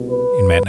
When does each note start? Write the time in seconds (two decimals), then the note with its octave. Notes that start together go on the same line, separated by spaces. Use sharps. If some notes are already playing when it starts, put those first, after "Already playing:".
Already playing: C2 B2
0.08 B4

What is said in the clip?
en mand